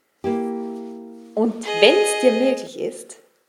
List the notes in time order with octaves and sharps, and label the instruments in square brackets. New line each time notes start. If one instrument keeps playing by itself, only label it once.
[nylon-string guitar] A#3 E4 G4
[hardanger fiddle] G#4 D#5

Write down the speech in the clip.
Und wenn es dir möglich ist,